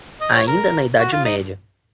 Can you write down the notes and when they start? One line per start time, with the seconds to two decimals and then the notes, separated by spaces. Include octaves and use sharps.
0.21 D#5
0.34 C#5
0.47 A#4
0.99 F#4
1.12 F4
1.25 D#4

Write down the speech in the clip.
ainda na Idade Média.